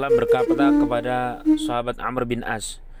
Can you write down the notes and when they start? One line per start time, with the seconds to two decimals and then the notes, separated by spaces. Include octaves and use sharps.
0.10 A#4
0.28 A#4
0.39 A#4
0.48 E4
0.58 D4
1.45 D#4